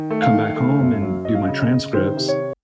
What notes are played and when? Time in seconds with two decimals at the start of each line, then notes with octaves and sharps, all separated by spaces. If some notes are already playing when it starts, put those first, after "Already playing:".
Already playing: D#3
0.10 A3
0.22 F5
0.33 D#3
0.56 A3
0.79 F#2
1.02 F#3
1.25 F#3 D#5
1.35 F5
1.44 C#3 D#5
1.60 D#5
1.71 C#3
1.94 D#3 C5
2.17 C3
2.28 C#5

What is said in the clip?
come back home and do my transcripts,